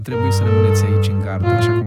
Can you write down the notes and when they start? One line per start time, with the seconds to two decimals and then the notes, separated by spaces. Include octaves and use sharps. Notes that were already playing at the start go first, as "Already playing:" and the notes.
0.11 G2 A#4
0.44 A4
1.43 A2 F4